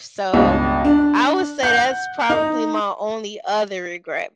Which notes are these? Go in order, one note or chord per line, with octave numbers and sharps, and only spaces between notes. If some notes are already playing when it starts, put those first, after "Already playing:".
C#2 G2 B2
D4
F#5 G6
D#4